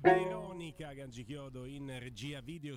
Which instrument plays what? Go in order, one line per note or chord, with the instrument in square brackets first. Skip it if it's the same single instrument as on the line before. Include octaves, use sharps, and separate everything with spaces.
[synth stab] E3 F4 F#4 C#5 A#5